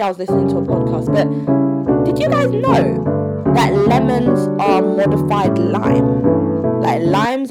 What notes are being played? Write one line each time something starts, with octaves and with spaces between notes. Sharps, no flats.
F#2 C#3 G3 C#4 G4
C#2 B2 A3 E4
D3 A3 C#4
C#3 G3 C#4 E4
C#2 B2 A3 D4 F#4
B2 F#3 C#4
E2 C#3 F#3 A3
G2 D3 A3 D4
D2 C#3 F#3
D2 C#3 F#3 A3
D3 G3 D4 F#4 C#5
F#3 A3 D4 A4
E2 D3 F#3
A2 G3 C#4
C#2 B2 A3 C#4
G2 E3 A3 C#4
B2 A3 E4
D3 A3 C#4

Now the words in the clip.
I was listening to a podcast, but did you guys know that lemons are modified lime? Like limes